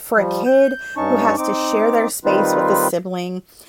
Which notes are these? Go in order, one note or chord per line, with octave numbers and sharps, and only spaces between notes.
F3 G3
G6
G2 C#4 D#4 A5 C#6
C4 D#4 D6
D#3 G3 C4 D#4 F4 B4